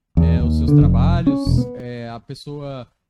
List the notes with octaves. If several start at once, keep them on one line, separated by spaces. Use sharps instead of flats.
E2
D#2
D3
F1
C#4
E1
B3